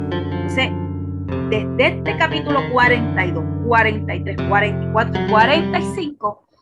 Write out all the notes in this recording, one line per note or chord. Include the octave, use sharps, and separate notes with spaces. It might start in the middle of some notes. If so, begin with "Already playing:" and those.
Already playing: F#2 D3
F3
F3
F2 C3
D#3
D3
D3
D#3
F#2 D3 E3
F2 C3
F#3
G3
F#3
G3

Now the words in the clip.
Entonces, desde este capítulo 42, 43, 44 y 45,